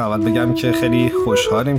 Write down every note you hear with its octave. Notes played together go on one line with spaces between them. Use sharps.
E4
E4
F#4
B4
A4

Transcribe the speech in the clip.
اول بگم که خیلی خوشحالیم